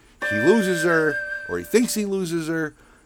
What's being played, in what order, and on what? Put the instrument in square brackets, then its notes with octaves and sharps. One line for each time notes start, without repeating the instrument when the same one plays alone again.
[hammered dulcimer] D5 [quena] G6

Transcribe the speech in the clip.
he loses her or he thinks he loses her.